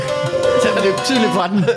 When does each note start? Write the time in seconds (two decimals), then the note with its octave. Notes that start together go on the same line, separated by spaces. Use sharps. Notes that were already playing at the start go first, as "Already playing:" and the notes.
Already playing: C5
0.08 D4
0.26 F4
0.33 C5
0.43 D4 B4
0.62 F4
0.79 F4
0.98 F#4
1.16 B3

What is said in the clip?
så han løb tydeligt fra den.